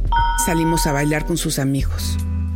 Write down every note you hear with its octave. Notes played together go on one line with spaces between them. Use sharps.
A#5 F#6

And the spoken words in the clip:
Salimos a bailar con sus amigos.